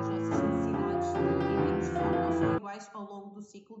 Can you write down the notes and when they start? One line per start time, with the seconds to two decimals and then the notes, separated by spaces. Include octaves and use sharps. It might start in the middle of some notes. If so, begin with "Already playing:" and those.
Already playing: A2 E3
0.31 F2 C#3 F3 A3
0.73 F2 D3 F3 G4
0.94 F4
1.15 F2 C#3 E3 G4
1.40 G4
1.57 E2 D3 F3
1.95 F4
1.99 F2 E3 G4
2.13 F4
2.27 E4
2.41 A2 E3